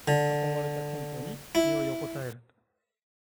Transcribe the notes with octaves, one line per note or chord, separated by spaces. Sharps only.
D3
E4